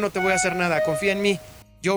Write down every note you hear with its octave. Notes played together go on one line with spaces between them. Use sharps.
F#5
D#5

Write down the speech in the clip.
no te voy a hacer nada, confía en mí. Yo